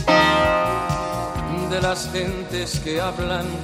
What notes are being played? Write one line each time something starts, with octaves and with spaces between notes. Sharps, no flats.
F3 C4 D#4